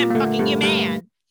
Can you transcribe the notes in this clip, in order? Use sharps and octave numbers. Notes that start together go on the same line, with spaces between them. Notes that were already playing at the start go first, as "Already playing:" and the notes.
Already playing: A#2 G3
A#3
D3 A3
G2
G2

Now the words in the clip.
I'm fucking your man.